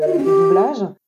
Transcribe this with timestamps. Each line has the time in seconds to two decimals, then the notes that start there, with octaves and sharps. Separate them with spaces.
0.01 D#5
0.07 F#4
0.13 F4
0.18 C#4
0.24 G4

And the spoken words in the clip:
des doublages.